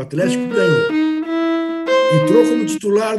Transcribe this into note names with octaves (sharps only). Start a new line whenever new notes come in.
B3
A#4
D#4
E4
C5
D#4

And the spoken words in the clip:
Atlético ganhou. Entrou como titular